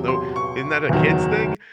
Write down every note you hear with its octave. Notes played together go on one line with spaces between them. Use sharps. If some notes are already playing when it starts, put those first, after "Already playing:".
Already playing: E2 C3 F#3
C6
C#6
F#1 E2 D#3 F#3